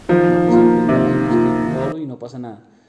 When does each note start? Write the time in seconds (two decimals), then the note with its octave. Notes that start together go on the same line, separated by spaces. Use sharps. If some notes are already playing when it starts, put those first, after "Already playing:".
0.09 D#3 F3
0.48 A#3 F4
0.87 C3 D#3
1.27 A#3 F4
1.67 D#3